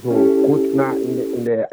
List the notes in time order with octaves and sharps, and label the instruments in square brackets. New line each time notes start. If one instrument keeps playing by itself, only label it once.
[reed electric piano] C#4 E4 G4 A4